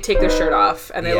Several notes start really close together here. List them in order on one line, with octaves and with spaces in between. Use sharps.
C5 D#4 D#5 B4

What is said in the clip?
take their shirt off and they Yeah.